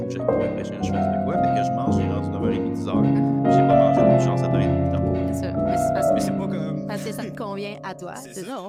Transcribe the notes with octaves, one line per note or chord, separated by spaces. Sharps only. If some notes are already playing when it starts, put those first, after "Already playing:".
Already playing: B2 F#3 A#3 C#4 B4 C#5
D#5
G2 E3 G3 A#3 C5 D5
F#2 D#3 G3 B3 F#5
F5
E5 F#5
E5 F#5
C3 F3 A3 C4 D#5 F5
F#2 D#3 G#3 B3
G#2 F3 A#3 C#4
C#3 E3 G#3 C#4
C#3 F#3 A#3 D#5 F5
D5 E5
C3 F3 G#3 D5 E5
F2 C#3 F3
A#2 F#3 A3 C#4
D3 F3 G#3 B3 E5
F5
E5
F5
D5 E5
D3 G3 C4 C#5 D#5